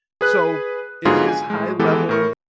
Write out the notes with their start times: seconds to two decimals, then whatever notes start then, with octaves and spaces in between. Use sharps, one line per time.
0.21 G#4 B4 F#6
1.05 G#2 D3 F#3 B3 F4 G#4
1.28 G#5
1.50 A2 G#3
1.79 E3 G#3 B3 G4 A4
2.09 A2 A#4 C#6